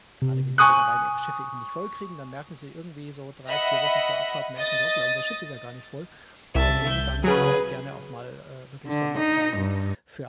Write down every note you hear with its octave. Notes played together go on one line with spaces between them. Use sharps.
C3
G#5 C#6 D#6 F#6
D#5 E5 F#5 B5
D#5 D#6 A6
C2 E5 A5
G6
C#3 F#3 G#4 B4
D3
D#4
G2